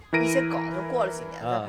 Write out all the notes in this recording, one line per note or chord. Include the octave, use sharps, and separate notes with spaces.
E3 E4 A#4 A#6 D7 D#7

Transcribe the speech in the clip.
一些梗，就过了几年再看。